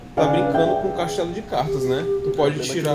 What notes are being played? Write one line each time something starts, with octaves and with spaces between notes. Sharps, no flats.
C#3 D4 B4 F5
G#4 E5 G5
G4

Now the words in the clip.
tá brincando com um castelo de cartas, né? Tu pode O é que tirar.